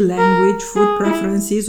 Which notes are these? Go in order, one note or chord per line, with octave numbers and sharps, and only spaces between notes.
A#4
G#4
E4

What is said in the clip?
language, food preferences,